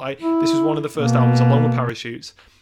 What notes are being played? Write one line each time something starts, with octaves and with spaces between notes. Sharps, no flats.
E4
B2 A#3